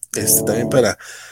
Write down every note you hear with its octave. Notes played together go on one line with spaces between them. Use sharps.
F#2 A2 D3 A3